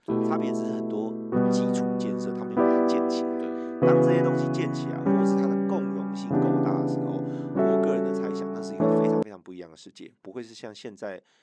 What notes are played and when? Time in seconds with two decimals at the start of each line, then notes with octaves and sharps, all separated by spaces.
0.08 B2 A3 E4 G4
1.32 B2 G3 B3 F#4
2.57 B3 E4 G4 D5
3.82 C#3 E3 B3 F#4 B4
5.06 G3 C#4 G4
6.30 C#3 E3 B3 D4 G4
7.55 G3 C#4 F#4 A4 E5
8.80 E3 A3 D4 A4 C#5